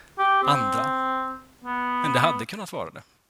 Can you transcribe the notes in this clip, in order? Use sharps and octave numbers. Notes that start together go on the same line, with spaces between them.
G4
C4
B3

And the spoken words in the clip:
andra, men det hade kunnat vara det.